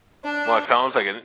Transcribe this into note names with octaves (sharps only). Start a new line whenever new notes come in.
D4